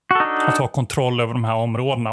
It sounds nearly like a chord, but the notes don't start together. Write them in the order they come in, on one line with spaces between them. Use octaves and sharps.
F#4 A4 D#4 D4